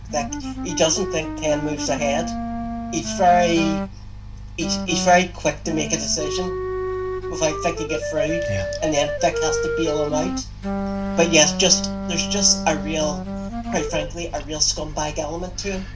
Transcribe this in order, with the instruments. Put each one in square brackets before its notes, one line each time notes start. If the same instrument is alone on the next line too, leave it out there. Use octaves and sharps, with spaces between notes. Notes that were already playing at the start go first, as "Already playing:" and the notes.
[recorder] A3
A#3
D4
C4
C4
D4
D#4
F#4
D#4
D4
D4
C4
A#3
A3
A#3
A3
G3
G3
F#3
A3
F#4
F#4
G4
A4
A#4
D5
D#5
D5
D#5
D5
D#5
D5
C5
A#4
A4
C4
G3
F#3
G3
F#3
G3
A#3
A#3
A4
C5